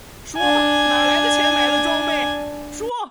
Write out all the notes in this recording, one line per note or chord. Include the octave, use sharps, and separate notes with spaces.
D4 G#5